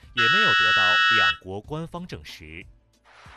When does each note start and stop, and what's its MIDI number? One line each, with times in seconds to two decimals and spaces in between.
0.17 1.30 88
0.17 1.30 90
0.17 1.30 92
0.17 1.30 94